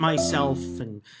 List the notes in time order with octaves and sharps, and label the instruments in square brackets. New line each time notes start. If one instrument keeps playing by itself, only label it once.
[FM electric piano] D5
[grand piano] F2 [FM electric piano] E5